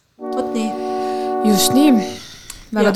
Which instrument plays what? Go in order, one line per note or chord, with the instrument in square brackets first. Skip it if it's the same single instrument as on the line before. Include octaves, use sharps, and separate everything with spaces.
[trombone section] A#3 D4 F#4